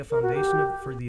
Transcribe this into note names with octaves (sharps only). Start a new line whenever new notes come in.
A#4
F#4
G4